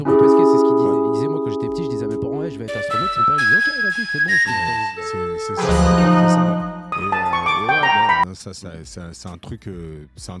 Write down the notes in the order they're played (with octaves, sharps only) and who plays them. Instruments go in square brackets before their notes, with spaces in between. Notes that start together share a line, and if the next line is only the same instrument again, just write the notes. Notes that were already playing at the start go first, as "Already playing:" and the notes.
[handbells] C#4 E4 G4 G#4
[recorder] D5
E6
G#6
G#6
G#6
A#6
A5
[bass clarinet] A4
[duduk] F3 [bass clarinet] F#3 [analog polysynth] G4 G#4 B4
[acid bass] D2 [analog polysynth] D#5 F#6
[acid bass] D#4
[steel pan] D#6
A5
C#6
D6
G5
A#5
B5